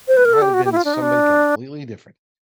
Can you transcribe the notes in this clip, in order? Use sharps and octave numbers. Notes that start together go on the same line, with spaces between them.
C5
B4
A#4
A4
G4
F#4
G4
E4
F4
D4
D#4
D4